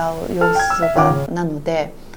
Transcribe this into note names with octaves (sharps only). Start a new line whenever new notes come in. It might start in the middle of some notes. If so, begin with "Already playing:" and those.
A4 A5 F6
G5 G#6
E6
E5
D#3 C#4 F4 C#5 F#5 D6
C#3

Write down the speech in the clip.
う様子がなので